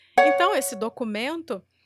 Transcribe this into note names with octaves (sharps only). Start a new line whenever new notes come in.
C#5 F#5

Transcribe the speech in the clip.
Então, esse documento,